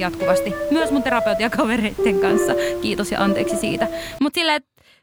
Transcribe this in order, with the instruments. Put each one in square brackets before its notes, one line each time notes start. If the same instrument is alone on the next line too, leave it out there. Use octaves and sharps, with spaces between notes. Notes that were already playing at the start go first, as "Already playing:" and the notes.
Already playing: [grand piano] E4
[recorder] C#5
D5
[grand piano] A#4 [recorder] E5
[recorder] E5
[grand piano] G4
[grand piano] F4 [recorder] D5
[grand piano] E4 [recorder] D5
[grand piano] F4
[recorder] E5
[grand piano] E4
[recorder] E5